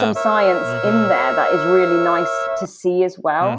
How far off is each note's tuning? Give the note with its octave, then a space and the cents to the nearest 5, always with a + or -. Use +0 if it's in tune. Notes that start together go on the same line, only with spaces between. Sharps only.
A#4 +0 C#5 -25 E5 +0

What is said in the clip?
some science Mhm. in there that is really nice to see as well.